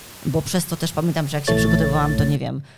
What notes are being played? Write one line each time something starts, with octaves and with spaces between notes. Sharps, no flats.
A#1 E3 A3 C#5 A6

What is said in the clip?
bo przez to też pamiętam, że jak się przygotowywałam, to nie wiem,